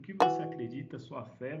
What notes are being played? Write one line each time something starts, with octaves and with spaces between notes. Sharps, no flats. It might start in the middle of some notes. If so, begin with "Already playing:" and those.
E3 F#4